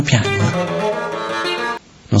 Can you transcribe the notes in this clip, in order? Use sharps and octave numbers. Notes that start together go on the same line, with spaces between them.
G4
E3
F3
E2
G#3
A#3
A2
A2
F4
A#3